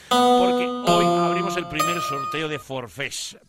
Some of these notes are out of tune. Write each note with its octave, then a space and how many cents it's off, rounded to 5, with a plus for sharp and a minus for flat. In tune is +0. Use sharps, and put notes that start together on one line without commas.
B3 +0
F3 -15
D#5 -15